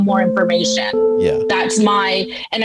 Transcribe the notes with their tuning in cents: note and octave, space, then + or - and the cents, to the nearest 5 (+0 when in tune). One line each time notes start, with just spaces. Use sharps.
A3 +0 C5 +0
B3 +0 A4 +0